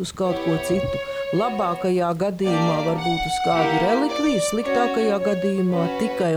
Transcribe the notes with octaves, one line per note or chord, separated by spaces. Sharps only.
B3 E4 G4 C#5
B3 F#4
A#3 D4 G4 D5
F#5
A#3 E4 G4
D5
C#4 F#4 C#5
C#5
C#4 F#4 B4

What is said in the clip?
uz kaut ko citu. Labākajā gadījumā varbūt uz kādu relikviju, sliktākajā gadījumā tikai